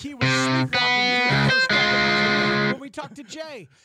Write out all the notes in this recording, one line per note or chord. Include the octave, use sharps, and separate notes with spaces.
C3
B3
C#2 C#3
C5
G#3 F4